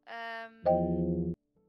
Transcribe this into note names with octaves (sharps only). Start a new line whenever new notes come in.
E2 F3 C5 D#5 G5